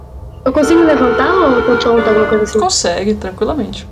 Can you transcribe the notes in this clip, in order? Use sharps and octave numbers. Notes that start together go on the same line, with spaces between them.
E2 B3 F#4 A4 A#4
E2 A#2 D4 G#4 D5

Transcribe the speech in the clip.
Eu consigo me levantar ou eu tô tonto, alguma coisa assim? Consegue, tranquilamente.